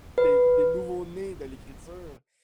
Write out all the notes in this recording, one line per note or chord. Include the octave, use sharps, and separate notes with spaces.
B4